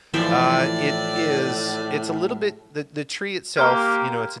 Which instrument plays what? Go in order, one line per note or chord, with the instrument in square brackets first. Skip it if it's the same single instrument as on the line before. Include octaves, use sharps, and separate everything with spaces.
[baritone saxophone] A2 [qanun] E3 E5 G5 [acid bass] F3 [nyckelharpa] D5
[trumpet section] A#3 G4 [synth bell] A#5 C6 F6